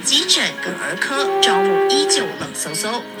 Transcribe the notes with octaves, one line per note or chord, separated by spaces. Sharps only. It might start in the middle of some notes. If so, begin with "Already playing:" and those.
G4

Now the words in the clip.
急诊跟儿科招募依旧冷飕飕，